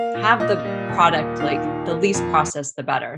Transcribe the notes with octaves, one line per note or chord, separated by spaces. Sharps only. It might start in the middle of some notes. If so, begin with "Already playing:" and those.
Already playing: A#3 F5
A#2
A#2 D#5
G3
D#2
A#3
D#3 F5
D#3
A#3
F2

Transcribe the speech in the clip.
have the product like the least processed the better.